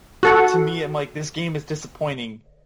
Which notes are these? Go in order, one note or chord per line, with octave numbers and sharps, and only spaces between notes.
F#4 A4 F#5